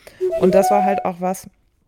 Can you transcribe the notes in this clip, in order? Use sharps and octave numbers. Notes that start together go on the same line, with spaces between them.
F#4
E5
F#4
D#5
F#5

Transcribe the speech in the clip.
Und das war halt auch was,